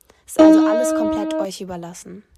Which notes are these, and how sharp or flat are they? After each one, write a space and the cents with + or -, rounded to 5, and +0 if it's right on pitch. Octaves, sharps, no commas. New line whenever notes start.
D#4 +20